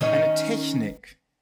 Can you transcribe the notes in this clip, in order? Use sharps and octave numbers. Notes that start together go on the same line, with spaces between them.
D#3 C#4 D#5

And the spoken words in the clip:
eine Technik